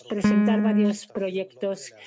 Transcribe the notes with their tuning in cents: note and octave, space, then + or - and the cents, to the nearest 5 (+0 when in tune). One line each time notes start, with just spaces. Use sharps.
G#3 +5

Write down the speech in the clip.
presentar varios proyectos